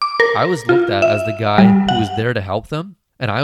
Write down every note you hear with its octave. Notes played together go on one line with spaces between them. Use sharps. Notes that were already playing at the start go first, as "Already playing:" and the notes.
D6
A#4
F4
E5
G3
F#5